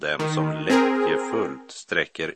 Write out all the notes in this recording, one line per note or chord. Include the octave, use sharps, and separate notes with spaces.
D#3
C4 G#4 A#4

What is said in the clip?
dem som lättjefullt sträcker